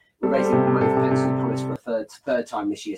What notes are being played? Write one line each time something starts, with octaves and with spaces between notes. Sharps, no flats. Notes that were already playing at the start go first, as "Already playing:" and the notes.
G3 A4
G3 C5
A4
C3
C3
C3 A4
C3
C3
C3